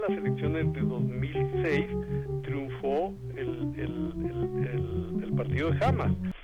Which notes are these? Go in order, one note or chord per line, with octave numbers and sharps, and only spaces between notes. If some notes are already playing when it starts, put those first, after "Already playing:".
G#3 G4
C3
E2
D#3
G#3
C3
C#2
C#3 G4
C#2 F#4
F#3 G#4
C#2
C#3
C2 G4
B2
C2
G3
C2
B2
D2 F#4
E4
C3
D4
D2 D#4
F3 D#4
D2 E4
C3 F4
G#3 F#4
C#3
F2
F3
G#3
C#3
F2
C#3
F2
F#3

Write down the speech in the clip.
las elecciones de 2006 triunfó el, el, el, el partido de Hamas.